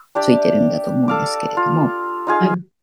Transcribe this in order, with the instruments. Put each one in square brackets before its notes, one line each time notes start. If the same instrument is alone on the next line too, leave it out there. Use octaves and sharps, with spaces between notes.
[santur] D4 G4 D5 E5
A4 F5 D6
F4
D#4 F4 G#4 F5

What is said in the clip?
ついてるんだと思うんですけれども、はい。